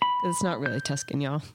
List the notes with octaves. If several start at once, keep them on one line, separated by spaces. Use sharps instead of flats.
B5
G6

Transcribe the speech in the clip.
because it's not really Tuscan, y'all.